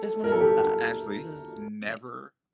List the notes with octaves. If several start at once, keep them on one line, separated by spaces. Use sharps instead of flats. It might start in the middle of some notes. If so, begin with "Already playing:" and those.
Already playing: A4
A#4
A4
G4